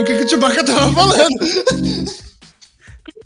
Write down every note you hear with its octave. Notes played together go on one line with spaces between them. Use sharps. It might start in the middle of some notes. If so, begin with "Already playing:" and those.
Already playing: A#4 C#5
C#2 C#3 F#3 C4 D#4
C#2 C#3 F#3 C4 D#4